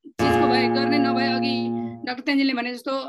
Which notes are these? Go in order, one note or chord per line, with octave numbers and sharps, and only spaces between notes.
A#2 G#4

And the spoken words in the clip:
चिजको भए गर्ने नभए अघि डाक्टर तेन्जिलले भने जस्तो